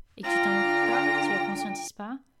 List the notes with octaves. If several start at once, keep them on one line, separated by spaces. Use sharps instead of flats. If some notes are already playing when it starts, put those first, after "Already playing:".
D3 D4 F4 G5 A#5